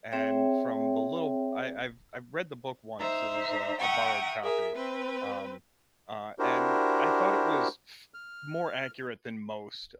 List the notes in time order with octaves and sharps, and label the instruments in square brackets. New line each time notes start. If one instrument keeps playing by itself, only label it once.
[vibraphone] C4 G#4 C#5 E5 G5
[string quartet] D#4 C5 E5 A#5
E5 F#5 G5 A#5 C#6 D#6
G#4 A#4 E5
C4 B4
[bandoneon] D4 E4 F#4 G4 A#4 C5
F6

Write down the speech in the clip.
And from the little, I, I've I've read the book once. It was a, a borrowed copy, um, uh, and I thought it was more accurate than most.